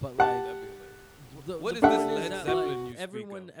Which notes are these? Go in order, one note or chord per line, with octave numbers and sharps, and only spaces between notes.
G4 F#5 A5
D4 G4 A4 E5 F#5
F#4